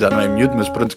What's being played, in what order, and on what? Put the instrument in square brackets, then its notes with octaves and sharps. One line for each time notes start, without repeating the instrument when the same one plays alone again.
[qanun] C#4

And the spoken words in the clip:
já não é miúdo, mas pronto